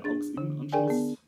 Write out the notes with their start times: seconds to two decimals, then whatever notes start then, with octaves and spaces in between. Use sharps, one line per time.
0.04 D4 G#4 A6
0.37 D3
0.72 D4 G#4 A#4 D5 G5 G#5
0.88 B3 G#4